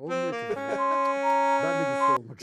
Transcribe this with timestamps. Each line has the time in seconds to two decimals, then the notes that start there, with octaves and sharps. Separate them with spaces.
0.09 C4
0.32 A#3
0.56 C#4
0.79 C6
1.24 A#5
2.01 C6